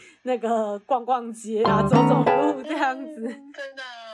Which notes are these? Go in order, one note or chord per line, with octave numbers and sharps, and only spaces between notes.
D2 G3 C6
D#3 A3 B3 C#4 D5 A#5
G#4 B4 C#5 F5 G5 A5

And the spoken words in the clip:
那个逛逛街啊，走走路这样子，嗯、真的，